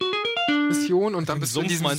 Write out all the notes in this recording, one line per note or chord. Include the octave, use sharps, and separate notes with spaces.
F#4
G#4
A#4
F5
D4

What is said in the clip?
Krokodil-Mission und dann bist du in Sumpf, diesem?